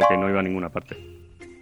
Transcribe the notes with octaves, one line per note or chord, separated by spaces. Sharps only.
D5 F5 G#5 C6 C#6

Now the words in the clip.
O que no iba a ninguna parte.